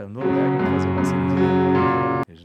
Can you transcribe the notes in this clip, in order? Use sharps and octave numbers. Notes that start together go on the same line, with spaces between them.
C#3 F#3
F#2 C#3
F#2
F#3
A#2